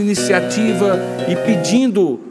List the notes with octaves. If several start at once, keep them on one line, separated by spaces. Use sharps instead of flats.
B2 D5
D#5
F#3
E5
B2 F5
F#3
C3 E5
D#5
E3
F5